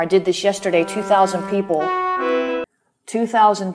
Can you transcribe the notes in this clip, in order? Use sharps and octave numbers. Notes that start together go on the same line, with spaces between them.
G3
F#4
C4 E4 B4